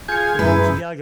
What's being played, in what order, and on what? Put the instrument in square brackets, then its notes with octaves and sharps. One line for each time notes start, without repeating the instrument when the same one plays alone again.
[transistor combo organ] F4 G#4 G#5 [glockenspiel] G6 C#7
[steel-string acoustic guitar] F#2 B4 [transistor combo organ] G#3 [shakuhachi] E4